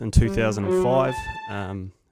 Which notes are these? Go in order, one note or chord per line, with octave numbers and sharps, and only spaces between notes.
G3
F#3
A5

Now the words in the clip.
in 2005, um,